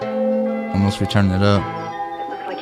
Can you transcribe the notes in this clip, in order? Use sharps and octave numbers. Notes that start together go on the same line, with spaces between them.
A3 C4
A2 E3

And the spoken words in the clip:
Unless we turn it up.